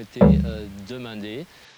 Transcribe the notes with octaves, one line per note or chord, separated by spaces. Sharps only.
D2 D3 E3 F#3 G3